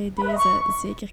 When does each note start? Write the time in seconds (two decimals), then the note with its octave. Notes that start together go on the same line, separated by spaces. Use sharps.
0.17 B5
0.22 B4
0.27 E5
0.33 D#5
0.38 C#6